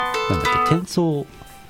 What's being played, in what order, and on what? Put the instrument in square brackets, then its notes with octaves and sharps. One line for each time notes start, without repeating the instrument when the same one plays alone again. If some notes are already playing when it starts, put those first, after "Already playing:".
Already playing: [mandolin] B3 A5 C6
A4
B3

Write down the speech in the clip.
なんだっけ転送